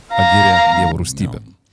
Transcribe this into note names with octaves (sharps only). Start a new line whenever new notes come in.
F5 A#5